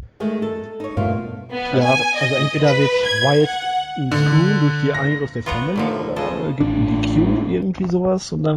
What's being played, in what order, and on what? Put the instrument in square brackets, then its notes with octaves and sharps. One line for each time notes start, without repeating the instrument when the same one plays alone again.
[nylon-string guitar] D#3 G#3 A3
A4
D#4 C#5
[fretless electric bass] G2 B2 A3 [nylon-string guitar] A#3 F4
[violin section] B3
G#5
D#5
B4
G#6
F#5
[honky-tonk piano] D3
A#6
[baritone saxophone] B3 [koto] F4 C#5 A#5
[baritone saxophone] D#2 [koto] B2 D#3 F3 [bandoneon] D3
[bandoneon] C#3 F3 [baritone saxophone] G#3 [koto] A4
[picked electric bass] A1 D4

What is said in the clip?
Ja, also, also entweder wird Wyatt ihn screwen durch die Eingriff der Family oder gibt die Q irgendwie sowas und dann